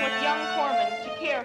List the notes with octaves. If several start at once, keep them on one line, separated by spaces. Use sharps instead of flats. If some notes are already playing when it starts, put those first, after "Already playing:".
Already playing: A3
F#5
F#5
F5
D#5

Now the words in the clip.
with young corpsmen to care